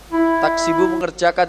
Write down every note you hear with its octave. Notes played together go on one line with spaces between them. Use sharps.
E4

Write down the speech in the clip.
Taksibu mengerjakan